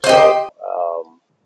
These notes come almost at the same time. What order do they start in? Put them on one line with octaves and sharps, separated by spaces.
C5 D#5 G4